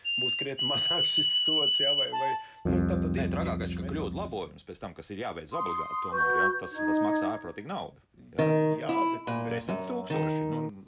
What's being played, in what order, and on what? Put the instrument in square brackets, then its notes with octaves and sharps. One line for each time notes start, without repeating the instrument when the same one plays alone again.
[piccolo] F7
F#7
A5
[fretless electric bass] C2 F2
[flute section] C6 D#6
F#4 B4 C#6 G6
D#4 G#6
[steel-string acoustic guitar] D#3
E4
A#2
F#2
D#3